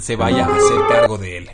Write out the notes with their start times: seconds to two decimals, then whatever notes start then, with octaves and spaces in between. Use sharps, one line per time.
0.19 F#2
0.31 C4
0.48 G#4
0.63 D6
0.77 A4
0.90 D5